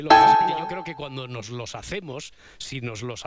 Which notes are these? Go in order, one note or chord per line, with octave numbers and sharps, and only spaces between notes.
A4 G5 G#5